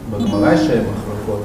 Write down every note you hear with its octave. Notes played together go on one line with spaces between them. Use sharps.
A#3
G3
D#4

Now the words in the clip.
מחלוקות.